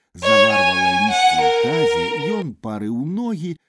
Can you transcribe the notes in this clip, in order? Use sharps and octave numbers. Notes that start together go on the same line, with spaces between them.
C#5
G#5
F#5
A#4
A#4